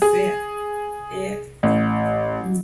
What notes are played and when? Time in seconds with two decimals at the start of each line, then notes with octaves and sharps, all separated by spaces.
0.02 G#4
1.63 A1